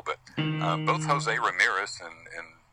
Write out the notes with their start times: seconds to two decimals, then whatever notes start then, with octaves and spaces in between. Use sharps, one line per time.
0.39 D#3